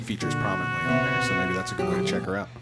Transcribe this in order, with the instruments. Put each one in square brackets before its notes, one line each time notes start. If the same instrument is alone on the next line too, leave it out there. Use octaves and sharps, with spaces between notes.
[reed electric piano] A#2 D3 [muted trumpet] F#4
[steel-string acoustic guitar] C3 B3
[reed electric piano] F#3 D#6 [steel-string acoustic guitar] G4